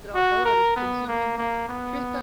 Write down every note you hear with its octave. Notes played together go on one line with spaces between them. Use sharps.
F#4
A#4
B3
A#3
A#3
B3